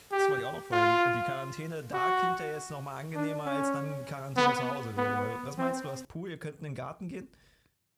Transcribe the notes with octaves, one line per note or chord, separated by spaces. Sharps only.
G4
F4
F#4
D4
C#4
B3
B3
C4